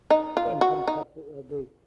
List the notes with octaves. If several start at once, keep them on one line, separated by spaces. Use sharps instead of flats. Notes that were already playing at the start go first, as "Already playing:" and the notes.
D#4
F4
F#4
D#4